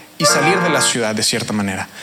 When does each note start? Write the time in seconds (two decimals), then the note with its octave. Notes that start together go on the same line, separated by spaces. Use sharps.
0.22 D5
0.27 A#2 F3 A#3 F5
0.41 G5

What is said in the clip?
y salir de la ciudad de cierta manera.